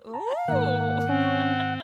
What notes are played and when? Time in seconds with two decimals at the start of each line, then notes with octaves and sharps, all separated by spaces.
0.14 A5 A#5
0.48 G#2 D#3 A#3 F#5
1.09 C4 C#4